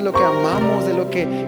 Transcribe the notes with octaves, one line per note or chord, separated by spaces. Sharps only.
A#4 C5 A#5 C#6
D5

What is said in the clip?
lo que amamos, de lo que